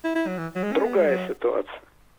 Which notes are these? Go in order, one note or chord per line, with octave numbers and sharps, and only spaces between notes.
E4
E4
F#3
E3
F#3
G#3
C#4
B3
G#3
F#3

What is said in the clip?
Другая ситуация.